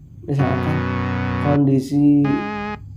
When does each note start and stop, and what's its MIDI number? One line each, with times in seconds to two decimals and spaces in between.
0.39 1.56 42
0.39 1.56 47
2.25 2.75 56